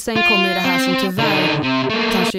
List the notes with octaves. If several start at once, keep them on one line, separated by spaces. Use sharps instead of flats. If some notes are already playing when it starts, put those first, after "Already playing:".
F4
C4
D3 D#4
C3
A3 A#3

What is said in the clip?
sen kommer ju det här som tyvärr kanske